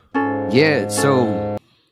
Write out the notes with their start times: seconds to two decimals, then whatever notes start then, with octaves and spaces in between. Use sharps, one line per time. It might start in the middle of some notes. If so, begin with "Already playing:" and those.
0.14 G#2 C#4 F4 A4
0.97 C#4 F4 A4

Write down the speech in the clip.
Yeah, so